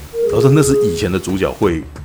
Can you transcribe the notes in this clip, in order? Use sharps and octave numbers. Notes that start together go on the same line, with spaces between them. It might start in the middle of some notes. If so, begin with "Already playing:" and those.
A#4
G#4
G#4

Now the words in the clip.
然后说那是以前的主角会